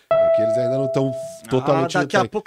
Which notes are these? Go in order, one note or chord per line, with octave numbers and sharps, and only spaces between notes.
E5